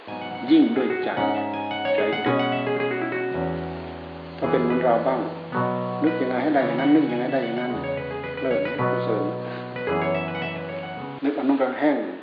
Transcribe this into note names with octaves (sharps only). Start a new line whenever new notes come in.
G#2 F#3 B3 G#5
F#5
F#5
F#5
F#5
G#4
F#4
G#5
G#2 G#3 C#4 F#5
E5
G#5
F#5
C#5
G#4
F#5
B2 G#3 C#4 G#5
F#5
E5
G#4
G#4
F#4
E4
F#4
E2 E3 G#3 C#4
F#2 E3 B3 G#4
B4
B2 F#3 B3
B4
C#3 E3 B3 C#5
F#5
F#5
G#5
F#5
E5
F#5
F#5
E2 C#3 G#3
C#5
B4
G#4
B4
B4
C#5
B4
B2 F#3 B3 B4
B4
F#2 E3 B3 G#4
C#5
E5
B4
F#5
E5
B4
C#5
F#5
C#3 G#3 B3